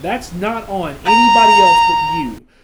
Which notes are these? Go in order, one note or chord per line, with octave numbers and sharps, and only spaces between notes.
A#5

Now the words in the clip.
That's not on anybody else but you.